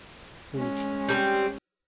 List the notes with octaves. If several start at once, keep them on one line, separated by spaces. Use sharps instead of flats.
G#3 C#4
G3 A#3 C4